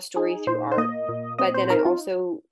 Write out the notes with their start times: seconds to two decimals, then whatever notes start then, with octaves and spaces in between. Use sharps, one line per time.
0.16 D#4 G#4
0.47 A#2 C5
0.72 C5
0.78 A#3 D#5
1.09 A#2
1.38 C4 D#5
1.54 C5
1.70 D#4 A#4
1.85 F4